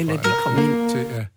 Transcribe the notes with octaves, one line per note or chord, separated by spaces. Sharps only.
A#4
A#3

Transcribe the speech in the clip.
Eller de kom ja, ind. Til, ja.